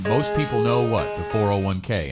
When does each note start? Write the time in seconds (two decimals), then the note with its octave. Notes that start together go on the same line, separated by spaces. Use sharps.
0.05 G#3
0.36 G#4
0.67 D#4
0.98 G#3
1.30 D#4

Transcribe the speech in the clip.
Most people know what? The 401k.